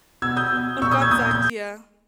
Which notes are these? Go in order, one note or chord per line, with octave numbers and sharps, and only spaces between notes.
B2 E6 G#6
D#6 G6
B2
A#2 C#6 E6
D#6 G6
E6 G#6
A#2 D#6 G6
G6